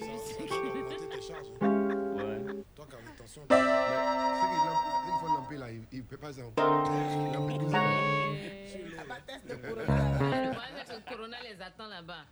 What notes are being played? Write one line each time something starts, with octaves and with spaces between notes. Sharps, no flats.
A4
G4 C#6 D6 E6
G#3 C#4 G4 C#5 F5
C4 D5 E5 A#5
D3 C4 D#4 A#4 D#5 E5
G#3 C#5 F#5 A#5
C#2
C#3
C4